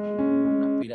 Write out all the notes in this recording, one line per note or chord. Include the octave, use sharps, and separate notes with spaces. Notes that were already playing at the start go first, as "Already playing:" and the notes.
Already playing: G#3
C#4
G#3